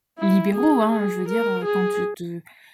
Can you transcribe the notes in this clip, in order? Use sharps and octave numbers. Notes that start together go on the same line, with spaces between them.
E4
G#4
G#4
A#4
G#4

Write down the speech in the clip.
libéraux, hein, je veux dire, quand tu te